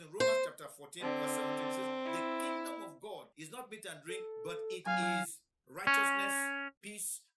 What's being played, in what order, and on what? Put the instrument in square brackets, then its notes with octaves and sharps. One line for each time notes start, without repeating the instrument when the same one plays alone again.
[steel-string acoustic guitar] C5
[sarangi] D3 [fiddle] C4
[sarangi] E4
[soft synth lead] A4
[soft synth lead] F#3 [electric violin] F5 G#5
[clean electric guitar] C#4